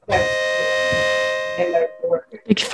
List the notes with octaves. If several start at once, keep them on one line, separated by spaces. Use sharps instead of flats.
C5 D#5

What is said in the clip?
that's true. Like if